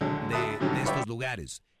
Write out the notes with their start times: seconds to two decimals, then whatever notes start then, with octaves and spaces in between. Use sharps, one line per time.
0.01 D2 D3 F#3 G#3
0.32 F#4 E5 A5 B5 D#6 F#6
0.60 G#2 D3 F#3 G3 C#4
0.85 F4 B4 C#5 D5 E5 G5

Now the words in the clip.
de, de estos lugares.